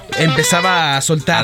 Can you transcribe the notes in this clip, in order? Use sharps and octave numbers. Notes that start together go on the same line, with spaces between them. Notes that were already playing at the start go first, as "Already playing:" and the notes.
G4
E5
C4
A#4
B4